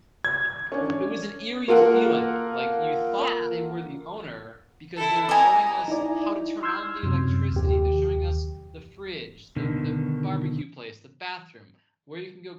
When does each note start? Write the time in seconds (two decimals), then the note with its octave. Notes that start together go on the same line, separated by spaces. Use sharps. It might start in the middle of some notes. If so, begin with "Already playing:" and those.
0.25 G#6
0.72 C#4 D4
1.68 A#3 F4 A4 A#4 F#5
4.96 E4 A4
5.29 D#5 G#5 A#5
5.88 D#4 E4 D5
6.63 C6 E6 F6 G6 G#6
7.03 F#2 C3 F#3
7.52 D#2 G4
9.56 B2 D3 D#3